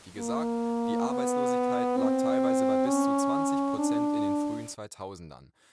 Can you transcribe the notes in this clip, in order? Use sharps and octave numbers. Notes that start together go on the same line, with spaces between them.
A#3
B3
C4
C#4
D4